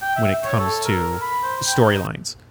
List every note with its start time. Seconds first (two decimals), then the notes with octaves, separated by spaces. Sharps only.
0.01 G5
0.16 E5
0.44 C#5
0.59 A4
0.85 A#4
1.22 B5
1.43 C5
1.66 G5
1.81 D#4